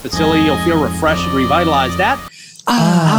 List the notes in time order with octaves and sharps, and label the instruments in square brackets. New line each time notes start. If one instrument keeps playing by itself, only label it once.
[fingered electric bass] F2 G#2 [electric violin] D#5 G#5
[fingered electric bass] F2 [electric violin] D5 D#5